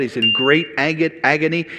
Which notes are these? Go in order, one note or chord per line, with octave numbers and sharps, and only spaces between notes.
F7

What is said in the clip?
He's in great agony.